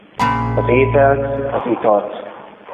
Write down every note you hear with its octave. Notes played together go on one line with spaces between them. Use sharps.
A#1 C#3 A#3 C4 B5